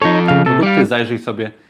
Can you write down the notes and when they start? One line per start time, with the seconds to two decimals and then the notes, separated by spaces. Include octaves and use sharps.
0.02 F3 D#4 A4 C#5
0.28 C#3 F5
0.46 C3 A4
0.63 G3 D5 F5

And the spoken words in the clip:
produkty. Zajrzyj sobie